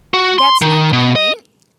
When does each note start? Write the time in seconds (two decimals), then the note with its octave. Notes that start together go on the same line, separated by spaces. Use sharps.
0.14 F#4
0.38 C6
0.62 D#3
0.93 B2
1.16 D#5